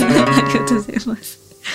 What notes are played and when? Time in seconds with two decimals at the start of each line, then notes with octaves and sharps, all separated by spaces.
0.02 F#3
0.10 D3
0.18 B2
0.27 C#3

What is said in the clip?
ありがとうございます。